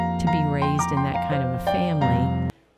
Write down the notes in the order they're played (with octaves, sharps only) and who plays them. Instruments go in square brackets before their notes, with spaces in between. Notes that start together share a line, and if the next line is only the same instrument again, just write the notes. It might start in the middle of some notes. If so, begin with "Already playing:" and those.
Already playing: [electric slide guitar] F2 F3 A#3 G4 [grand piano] F5 A#5
[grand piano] F5 A#5
G5 C6
A#5 D6
G5 C6
F5 A#5
C5 F5
D5 G5
[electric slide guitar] F2 C3 G3 [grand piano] F5 A#5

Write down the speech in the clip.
to be raised in that kind of a family.